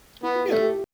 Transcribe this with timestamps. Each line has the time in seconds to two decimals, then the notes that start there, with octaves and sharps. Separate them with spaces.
0.23 B3 E4
0.36 F4
0.49 A3 G4
0.62 G4